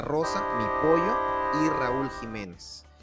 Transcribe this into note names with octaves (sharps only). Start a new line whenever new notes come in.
D4 E4 G4 C5 D#5